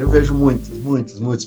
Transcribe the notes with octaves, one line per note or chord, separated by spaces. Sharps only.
G#1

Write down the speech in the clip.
Eu vejo muitas, muitas, muitas.